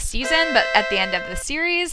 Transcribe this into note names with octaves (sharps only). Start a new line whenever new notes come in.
C5 E5